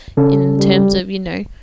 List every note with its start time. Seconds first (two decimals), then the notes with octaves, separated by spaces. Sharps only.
0.17 C#3 C#4 A4
0.58 G3